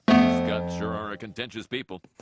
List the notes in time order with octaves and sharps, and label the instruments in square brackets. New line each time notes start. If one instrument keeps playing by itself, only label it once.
[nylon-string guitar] F2 [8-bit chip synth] A3 B3